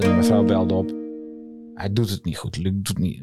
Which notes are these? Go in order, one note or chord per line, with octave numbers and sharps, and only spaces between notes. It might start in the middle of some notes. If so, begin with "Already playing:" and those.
A#3 D#4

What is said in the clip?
En mijn vrouw belde op. Hij doet het niet goed. Luc doet niet.